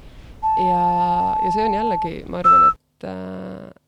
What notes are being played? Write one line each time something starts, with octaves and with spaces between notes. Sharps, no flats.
A5
E6